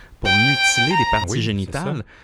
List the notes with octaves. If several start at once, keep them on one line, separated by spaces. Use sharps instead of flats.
G5
A#5